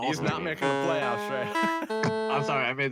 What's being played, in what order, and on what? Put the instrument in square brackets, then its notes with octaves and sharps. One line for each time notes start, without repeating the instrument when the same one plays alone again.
[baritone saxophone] E2
C#3
G#3
E4
A3